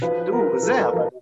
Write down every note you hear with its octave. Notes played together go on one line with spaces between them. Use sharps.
F3 B4
F3 A#4
F3 A4
A#4
F3 A4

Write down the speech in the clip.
ונפרדו וזה, אבל